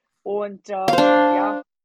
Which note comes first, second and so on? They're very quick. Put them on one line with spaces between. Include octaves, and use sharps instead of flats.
F5 C5 D4